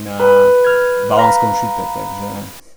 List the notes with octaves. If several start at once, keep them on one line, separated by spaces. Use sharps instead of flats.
B4
F6 G#6
F5 A#5 B5